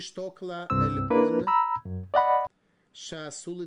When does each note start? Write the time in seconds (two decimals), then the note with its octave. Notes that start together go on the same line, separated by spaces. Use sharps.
0.70 C2 G2 C4 E6
1.10 A#3 D4 E4 A#4 B4
1.47 A#5 B5 E6
1.85 F#2
2.14 D5 D#5 F#5 B5